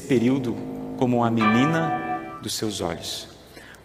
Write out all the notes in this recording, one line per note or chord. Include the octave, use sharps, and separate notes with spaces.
G#1
A2
D#2 E4 G4 D5 F#5 D6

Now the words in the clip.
período como a menina dos seus olhos.